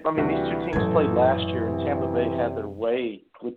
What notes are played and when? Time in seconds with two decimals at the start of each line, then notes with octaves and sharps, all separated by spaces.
0.17 D2 C3 E3 G3 F#4
0.73 A1 F#2 A#2 A4 G#6
1.67 C3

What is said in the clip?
I mean, these two teams played last year, and Tampa Bay had their way with